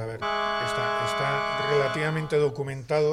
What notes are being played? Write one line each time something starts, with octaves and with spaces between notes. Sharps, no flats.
G#3 G#4 E5 C#6 D6 F#6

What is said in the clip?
A ver, Está, está relativamente documentado.